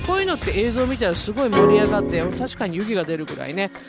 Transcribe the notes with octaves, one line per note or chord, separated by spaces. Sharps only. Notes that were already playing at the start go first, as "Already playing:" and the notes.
A5
E2 B2 C#4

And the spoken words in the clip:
こういうのって映像を見たらすごい盛り上がって確かに湯気が出るぐらいね